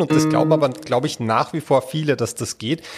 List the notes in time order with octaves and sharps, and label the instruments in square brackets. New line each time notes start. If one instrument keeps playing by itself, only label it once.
[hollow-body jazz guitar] D#3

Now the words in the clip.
Und das glauben aber, glaube ich, nach wie vor viele, dass das geht.